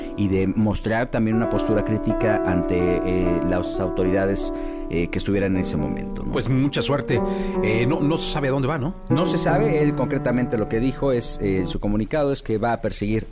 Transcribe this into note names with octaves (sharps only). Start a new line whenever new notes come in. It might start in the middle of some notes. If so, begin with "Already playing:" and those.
Already playing: B3 C#4 D4 E4 F#4
F#4
E4
D4
E4
E4
F#4
E4
D4
F#4
E4
D4
E4
E4
F#4
E4
D4
F#4
E4
A#3
B3
G3
A#3
G3
A#3
F#3
G3
F#3
E3
F#3
E3
D3
D3
E3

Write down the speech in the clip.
y de mostrar también una postura crítica ante las autoridades eh, que estuvieran en ese momento. Pues mucha suerte. Eh, no, no se sabe a dónde va, ¿no? No se sabe. Él concretamente lo que dijo es, eh, en su comunicado, es que va a perseguir